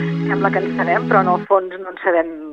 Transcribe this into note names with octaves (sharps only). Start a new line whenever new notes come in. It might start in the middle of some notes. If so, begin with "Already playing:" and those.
Already playing: E3 C#4 G#4
E3 B3 G#4
G#3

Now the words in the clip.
sembla que en sabem, però en el fons no en sabem,